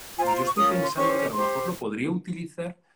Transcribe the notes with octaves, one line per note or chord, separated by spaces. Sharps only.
F4 C5 G#5
A#5
C6
C#6
C#4 F4 A#4 D#6
C6
C#4 G4 C5 C#6
G4 C5 C6